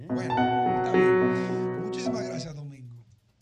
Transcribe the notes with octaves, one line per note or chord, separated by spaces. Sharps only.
B2
A5
B2 F#5
F#3
F#3
B2
F#3
F#3
B2 E5